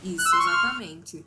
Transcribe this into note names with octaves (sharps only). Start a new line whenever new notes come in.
F#6
E6
C6
C#6
F6